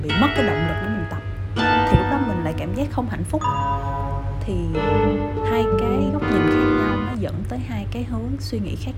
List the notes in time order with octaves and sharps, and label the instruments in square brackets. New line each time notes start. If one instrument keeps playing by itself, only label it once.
[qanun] A#4 E5 F#5
G#4
A#3 B3 D#4 A5
[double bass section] C#3 [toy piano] B5 D#6
[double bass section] G2 G#3 [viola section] D4 A4 [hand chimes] A#4
[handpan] A4
A4
G3
[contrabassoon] D#2 [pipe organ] B3 F4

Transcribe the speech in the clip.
bị mất cái động lực để mình tập. Thì lúc đó mình lại cảm giác không hạnh phúc. Thì hai cái góc nhìn khác nhau nó dẫn tới hai cái hướng suy nghĩ khác